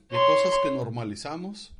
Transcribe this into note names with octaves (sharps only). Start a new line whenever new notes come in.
C#5 C6